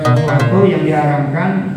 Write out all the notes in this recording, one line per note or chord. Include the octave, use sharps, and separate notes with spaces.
B2
A#3
C3
A#2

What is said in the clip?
sesuatu yang diharamkan